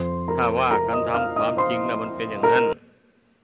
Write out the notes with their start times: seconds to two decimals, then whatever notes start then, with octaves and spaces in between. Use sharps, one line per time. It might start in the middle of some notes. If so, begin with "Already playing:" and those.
Already playing: F2 F3 C5 C6
0.28 A#4 A#5
0.71 A#4 A#5
0.93 D#5 D#6
1.14 F5 F6
1.36 D#5 D#6
1.57 C5 C6
2.43 A#4 A#5